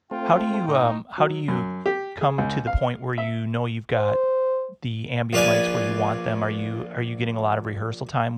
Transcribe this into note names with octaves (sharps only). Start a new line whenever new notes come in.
A3 C4 F4 G5
A2 D#4
F#3
F#2
G4
G#4
C#2
F5
E5
C5
A#1 F4 B4 D5 G#5